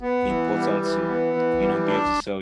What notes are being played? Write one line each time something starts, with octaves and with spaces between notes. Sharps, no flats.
B3
E3
G3
E3
B3
E3
G3
D4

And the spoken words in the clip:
important to you know be able to sell